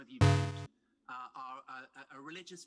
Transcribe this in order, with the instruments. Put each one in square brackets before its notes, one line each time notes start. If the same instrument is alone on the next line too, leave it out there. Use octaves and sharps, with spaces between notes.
[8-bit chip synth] G2 C#3